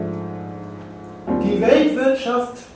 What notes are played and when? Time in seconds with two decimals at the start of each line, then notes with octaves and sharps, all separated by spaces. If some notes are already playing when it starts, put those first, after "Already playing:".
Already playing: G#2 F3 A3 D4
1.27 D#2 D#3 G3 C4 F4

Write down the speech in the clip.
Die Weltwirtschaft